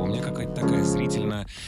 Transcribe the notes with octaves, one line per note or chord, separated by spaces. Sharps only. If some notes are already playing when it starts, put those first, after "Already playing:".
Already playing: D3 F#3 B3 D#4
C#3 F3 G#3 C#4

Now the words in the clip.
У меня какая-то такая зрительно